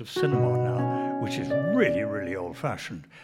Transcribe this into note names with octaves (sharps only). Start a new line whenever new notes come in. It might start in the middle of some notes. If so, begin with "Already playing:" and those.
F#4
B2
C#4
D5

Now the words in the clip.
of cinema now, which is really, really old fashioned.